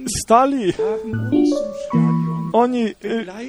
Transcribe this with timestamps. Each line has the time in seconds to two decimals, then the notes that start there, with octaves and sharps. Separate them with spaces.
0.79 A4
1.13 A2 F#6
1.32 D4 F4 F#4
1.52 C#5 D5
1.90 E3 A#3 B5 C#6